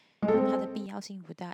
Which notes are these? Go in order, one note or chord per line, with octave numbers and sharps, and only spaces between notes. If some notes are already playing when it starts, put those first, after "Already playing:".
G#3
A4
C4